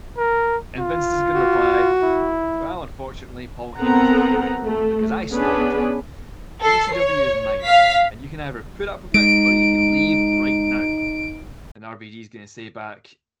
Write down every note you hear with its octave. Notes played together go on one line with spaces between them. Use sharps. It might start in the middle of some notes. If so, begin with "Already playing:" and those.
A#4
F4
F#4
E4
B3 C4 A4 A#4 F#5 A#5
A3
B3 C#4 D4 G#4 B4
A4 C7
C#5
F5 B6
G#3 D#4 D7